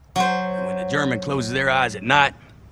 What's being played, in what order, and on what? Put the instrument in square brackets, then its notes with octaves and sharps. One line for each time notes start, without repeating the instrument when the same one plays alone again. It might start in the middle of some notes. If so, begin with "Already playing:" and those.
[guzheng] F#3 C5